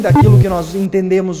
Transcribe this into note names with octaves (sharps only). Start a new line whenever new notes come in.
C3
D4
A#2
B2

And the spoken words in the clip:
daquilo que nós entendemos